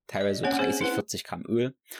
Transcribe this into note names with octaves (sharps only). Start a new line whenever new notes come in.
D5 D#5
A#3 C4 C#4 C#5 F#5
C4 G#4 C5
E4 B4 F#5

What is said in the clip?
Teilweise so 30, 40 Gramm Öl.